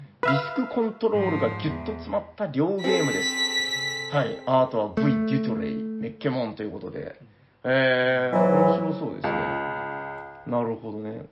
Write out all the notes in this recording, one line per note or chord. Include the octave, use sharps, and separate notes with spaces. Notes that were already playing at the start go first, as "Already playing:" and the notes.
B4 E5 F5
G#2 F3
E2
C4 G#4 A4 B6
A3
G#2 E3 F#3
C#2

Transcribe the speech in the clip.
リスクコントロールがギュッと詰まった両ゲームです。はい。アートは V デュトレイ、メッケモンということで。えー、面白そうですね。なるほどね。